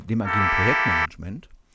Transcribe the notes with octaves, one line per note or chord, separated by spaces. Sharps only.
A#3 E4 G4 A4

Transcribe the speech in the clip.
dem agilen Projektmanagement